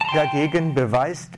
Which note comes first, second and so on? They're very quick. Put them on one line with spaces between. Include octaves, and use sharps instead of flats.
A5 A#5 C6 G5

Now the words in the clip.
dagegen beweist